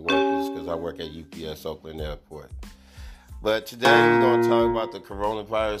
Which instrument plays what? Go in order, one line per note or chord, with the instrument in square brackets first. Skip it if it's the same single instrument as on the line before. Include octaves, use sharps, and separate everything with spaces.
[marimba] C#4 G4 C#5 G#5
[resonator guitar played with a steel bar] A#2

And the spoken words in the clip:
workers because I work at UPS Oakland Airport. But today we're going to talk about the coronavirus